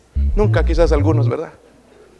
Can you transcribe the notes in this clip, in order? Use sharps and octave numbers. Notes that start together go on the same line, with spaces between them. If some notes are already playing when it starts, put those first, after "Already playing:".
C#2
D1
A2
A#1
D#1
A#1
G2
A#2